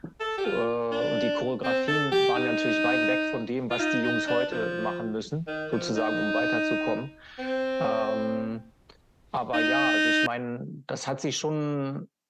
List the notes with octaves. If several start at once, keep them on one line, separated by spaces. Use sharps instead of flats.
A4
G4
F4
D4
C4
A4
G4
D#4
F4
D#4
D#4
D4
F3
D#3
F3
D#4
C4
D#4